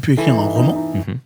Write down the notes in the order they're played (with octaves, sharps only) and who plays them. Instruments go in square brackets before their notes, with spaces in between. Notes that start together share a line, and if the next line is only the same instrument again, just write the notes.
[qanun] E3 [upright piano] A4
[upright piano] D#4
D#4
D#4